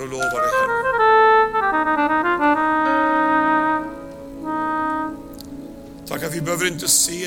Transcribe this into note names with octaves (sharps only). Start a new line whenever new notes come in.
F5
D#5
C5
A#4
C5
A#4
A4
A4
G4
D#4
D#4
D4
D#4
F4
D4
D#4
D#4